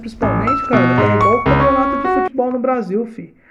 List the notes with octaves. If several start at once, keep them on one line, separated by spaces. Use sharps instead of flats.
A1
E6
B2
G#2
C#6
C#2
C#4
F#4